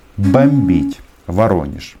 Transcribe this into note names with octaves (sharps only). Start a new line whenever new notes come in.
C#4
B3
C#4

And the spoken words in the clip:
бомбить Воронеж.